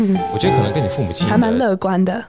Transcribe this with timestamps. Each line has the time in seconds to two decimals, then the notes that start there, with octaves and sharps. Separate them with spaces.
0.15 A4 G5
0.43 C3 E4 G4 G#5
0.63 C#5
1.20 A#2 F3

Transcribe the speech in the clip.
我觉得可能跟你父母亲 还蛮乐观的。